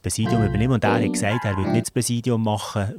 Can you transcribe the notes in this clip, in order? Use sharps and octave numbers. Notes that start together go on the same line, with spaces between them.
B1 C#3 A3 F4 G6 B6
F#3 A#3 B3 D4
G#5 A5 B5 C6 F6 G6
G#2 C#3 F3 D4 E4 G4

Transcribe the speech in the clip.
Präsidium übernehme. Und er hat gesagt, er würde nicht das Präsidium machen.